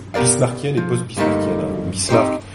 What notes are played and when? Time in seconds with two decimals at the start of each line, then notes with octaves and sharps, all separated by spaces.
0.14 B3 G4 A#4 D5 F5
0.77 F3
1.17 G2 D3 G3 A3 A#3 D#4
2.09 C4 D#4 G4 C5